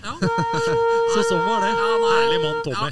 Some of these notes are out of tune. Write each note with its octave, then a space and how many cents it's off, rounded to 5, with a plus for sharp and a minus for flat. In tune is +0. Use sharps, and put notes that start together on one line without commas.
A#4 -15